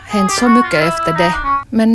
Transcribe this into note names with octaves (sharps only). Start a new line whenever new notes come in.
G#4
G4
F4
F#4
F4
F4
E4
E4
D#4
D4
C#4